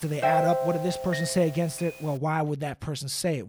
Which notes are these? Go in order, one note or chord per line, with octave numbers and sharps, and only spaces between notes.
C5 E5 G5
A#6
D#7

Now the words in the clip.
Do they add up? What did this person say against it? Well, why would that person say it?